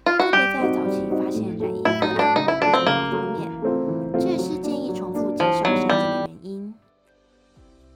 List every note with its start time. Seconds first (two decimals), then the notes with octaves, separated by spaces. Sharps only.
0.06 F4
0.19 F#4
0.33 G3 G4
0.59 C4 D#4 F#4
0.84 G3
1.10 C4 D#4 F#4
1.35 A2
1.60 F#3 A3
1.85 A2 E4
2.02 D#4
2.11 F#3 A3
2.19 D4
2.36 C#3 D#4
2.48 E4
2.61 F#3 A3 D4
2.73 C4
2.87 C#3 A#3
3.12 F#3 A3
3.37 E3
3.62 A3 C4 F4
3.88 E3
4.13 A3 C4 F4
4.38 F#3
4.63 A#3 D4
4.88 F#3
5.14 A#3 D4
5.40 E3 F3
5.65 F#3 G3 B3 D#4 F#4
5.90 E3 G3